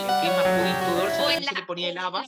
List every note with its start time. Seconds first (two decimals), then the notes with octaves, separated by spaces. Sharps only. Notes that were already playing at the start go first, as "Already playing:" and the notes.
Already playing: G3
0.09 F#5
0.26 C#5
0.45 F#3
0.58 A4
0.64 G4
0.81 F#4
0.96 D4
1.00 E4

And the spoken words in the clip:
El Christmas pudding Tudor se, en la, se le ponía el haba.